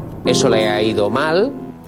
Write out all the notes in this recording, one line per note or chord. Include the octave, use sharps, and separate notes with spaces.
C3 F3 G#3 F4
G4
F4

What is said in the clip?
eso le ha ido mal,